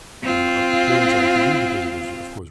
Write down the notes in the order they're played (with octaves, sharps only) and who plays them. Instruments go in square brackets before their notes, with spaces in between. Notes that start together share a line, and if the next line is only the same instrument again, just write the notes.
[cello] C4 F4